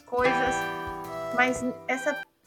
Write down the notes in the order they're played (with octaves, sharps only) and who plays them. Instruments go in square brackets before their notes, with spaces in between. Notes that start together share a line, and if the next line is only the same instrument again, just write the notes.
[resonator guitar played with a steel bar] E3 G3 B3 G4 [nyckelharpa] G5
[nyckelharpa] E5
G5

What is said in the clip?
coisas, mas essa,